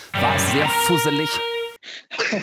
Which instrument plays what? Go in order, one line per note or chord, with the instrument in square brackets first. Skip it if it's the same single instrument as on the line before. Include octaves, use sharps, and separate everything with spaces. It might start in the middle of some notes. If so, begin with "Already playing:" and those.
[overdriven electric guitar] F#2 G3
C3 G3
A#4 A#5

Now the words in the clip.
War es sehr fusselig?